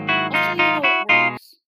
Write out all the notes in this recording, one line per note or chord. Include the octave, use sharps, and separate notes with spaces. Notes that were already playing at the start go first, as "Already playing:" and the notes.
Already playing: G#2 D#3 F#3 A#3
E4 F#4
D#4 F4
D#4 F4
E4 F#4
B2 G#3 D#4 F4